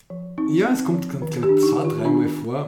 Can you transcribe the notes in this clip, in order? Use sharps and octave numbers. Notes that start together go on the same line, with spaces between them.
F3
C4 D#4
C4
F3
D#3
G4
D4
D#4
D#3
F4
B3 D4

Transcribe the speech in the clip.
Ja, es kommt, glaube ich, zwei, dreimal vor.